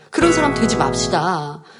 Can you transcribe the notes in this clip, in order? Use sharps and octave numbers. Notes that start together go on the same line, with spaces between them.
A1 B2 G#4 B4 C#5 E5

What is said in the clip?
그런 사람 되지 맙시다.